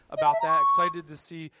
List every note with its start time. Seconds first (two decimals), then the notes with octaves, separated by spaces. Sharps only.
0.16 D#5
0.24 A5
0.32 E5
0.40 A#5
0.48 C#6